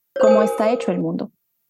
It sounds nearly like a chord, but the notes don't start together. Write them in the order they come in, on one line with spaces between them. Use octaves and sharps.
C#5 C5 D#6 G#5 A#4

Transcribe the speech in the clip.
cómo está hecho el mundo.